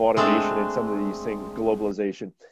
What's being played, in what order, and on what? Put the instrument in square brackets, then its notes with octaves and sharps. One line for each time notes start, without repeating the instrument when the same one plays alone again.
[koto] G#3 A3 C4 D4